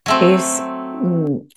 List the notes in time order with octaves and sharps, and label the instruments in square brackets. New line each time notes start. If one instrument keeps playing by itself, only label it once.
[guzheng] F#3 A3 C4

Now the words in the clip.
es mm,